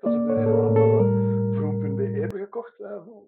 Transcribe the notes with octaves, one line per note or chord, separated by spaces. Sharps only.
A#3 D5
C#5
A2
A4
A#4
A2
A4
G3 A#4